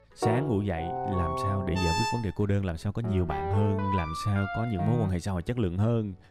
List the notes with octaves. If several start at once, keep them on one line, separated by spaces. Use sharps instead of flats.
E3 D#4 F#4 A#4
C3 F#5
C#6
G#4 A5
F#2
G3
A3
B4
D6
F5
D#3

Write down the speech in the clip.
sáng ngủ dậy, làm sao để giải quyết vấn đề cô đơn? Làm sao có nhiều bạn hơn? Làm sao có những mối quan hệ xã hội chất lượng hơn?